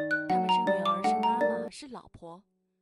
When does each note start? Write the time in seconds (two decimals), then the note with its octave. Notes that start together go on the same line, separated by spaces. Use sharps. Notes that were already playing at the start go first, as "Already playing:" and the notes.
Already playing: D#3 D5
0.11 F#6
0.30 F#3 F#5
0.49 A#5
0.66 G3 D5
0.86 D6
1.04 A3 F#5
1.23 A#5
1.41 A#3 D5